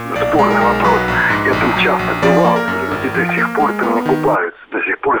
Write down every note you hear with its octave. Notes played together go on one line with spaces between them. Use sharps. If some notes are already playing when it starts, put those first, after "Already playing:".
Already playing: A#2
B1 D5
G#3
A#4
B1
F#3 B4
A#1
G#2
A#1
F#3
A#1
F3 D5
A#3
A#4
F#2
G#1
F3
A#3
G#3
B3
D#3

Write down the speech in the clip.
спорный вопрос. Я там часто бывал, и люди до сих пор там не купаются, до сих пор